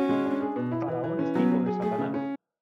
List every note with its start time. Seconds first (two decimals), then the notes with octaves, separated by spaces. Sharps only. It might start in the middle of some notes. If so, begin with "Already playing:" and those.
Already playing: C#4 F#4
0.09 G#3
0.25 D4
0.41 G#4
0.56 B2
0.72 E4
0.88 E3
1.04 E3
1.19 C#4
1.35 F#3 B3
1.52 F#3
1.66 G#4
1.82 A3 G#4
1.98 C#3
2.14 C#4